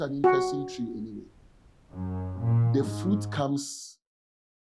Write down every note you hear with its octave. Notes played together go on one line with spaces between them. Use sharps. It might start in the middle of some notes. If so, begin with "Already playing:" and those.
F#4
F#2
A#2
G#2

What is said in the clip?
an interesting tree anyway. The fruit comes